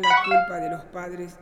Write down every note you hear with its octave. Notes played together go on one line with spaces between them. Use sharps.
B5
F#5
C#6
E6
F5